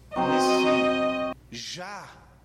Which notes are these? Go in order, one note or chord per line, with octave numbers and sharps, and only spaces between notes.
F#3 C4 C5 D#5